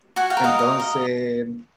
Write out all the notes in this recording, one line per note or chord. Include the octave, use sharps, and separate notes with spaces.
F#4 F#5 G#5
F5 G5
A#4
D#5 F5
A#4
D#5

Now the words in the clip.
Entonces,